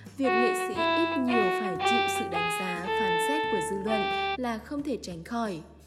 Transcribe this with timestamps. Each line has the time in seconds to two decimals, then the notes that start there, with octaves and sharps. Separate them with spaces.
0.24 F#4
0.76 E4
1.29 F#4
1.80 G4
2.33 G#4
2.84 A4
3.88 G4